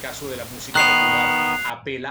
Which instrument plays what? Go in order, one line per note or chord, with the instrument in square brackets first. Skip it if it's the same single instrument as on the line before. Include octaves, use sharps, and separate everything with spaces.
[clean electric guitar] D#3 B3 [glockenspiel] F#6 C7 F7